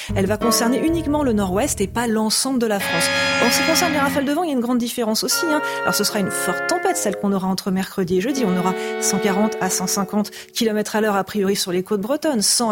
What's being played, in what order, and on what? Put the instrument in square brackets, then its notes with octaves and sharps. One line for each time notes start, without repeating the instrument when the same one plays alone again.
[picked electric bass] G#1 G2 G#3
[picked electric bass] G3 [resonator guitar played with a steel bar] A3 D#4
[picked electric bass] E1 C2
[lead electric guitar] F2 C#4 [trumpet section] D#4 F4 G#5
[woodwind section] C#3 F6 [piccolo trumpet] A#4
[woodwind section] C#3 F3 [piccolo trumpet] F4
[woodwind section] G#2
[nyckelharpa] A3 F#4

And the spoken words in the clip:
elle va concerner uniquement le nord-ouest et pas l'ensemble de la France. En ce qui concerne les rafales de vent, il y a une grande différence aussi. Hein. Alors ce sera une forte tempête, celle qu'on aura entre mercredi et jeudi. On aura 140 à 150 km à l'heure a priori sur les côtes bretonnes, 100